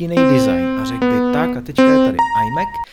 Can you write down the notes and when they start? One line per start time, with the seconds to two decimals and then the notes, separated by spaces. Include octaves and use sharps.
0.17 C4
1.02 B3
1.78 C4
2.19 A#5